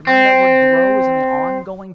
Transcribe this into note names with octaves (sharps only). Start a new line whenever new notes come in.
C4